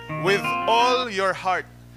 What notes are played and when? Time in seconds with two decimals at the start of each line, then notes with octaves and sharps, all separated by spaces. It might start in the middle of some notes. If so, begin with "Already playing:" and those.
Already playing: A#4
0.09 D#3
0.27 A#3
0.44 C4 F4
0.62 G3
0.79 C4